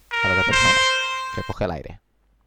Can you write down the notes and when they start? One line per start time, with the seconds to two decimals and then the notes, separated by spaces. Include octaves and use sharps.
0.12 A#4
0.52 C5